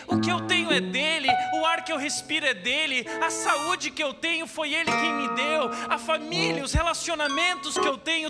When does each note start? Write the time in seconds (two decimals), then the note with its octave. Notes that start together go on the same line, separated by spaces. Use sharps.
0.11 A2
0.70 F#3
1.28 F#5
3.06 A3 E4 A4
3.45 A#5 D6
4.87 A#3 A#4 D#6
6.32 E3
7.25 C#6 G6
7.76 F#4 G#4 C6 C#6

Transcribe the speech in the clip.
O que eu tenho é dele, o ar que eu respiro é dele, a saúde que eu tenho foi ele quem me deu, a família, os relacionamentos que eu tenho,